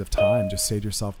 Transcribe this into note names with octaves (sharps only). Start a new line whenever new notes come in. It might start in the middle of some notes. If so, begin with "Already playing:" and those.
D#5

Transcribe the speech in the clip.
of time just say to yourself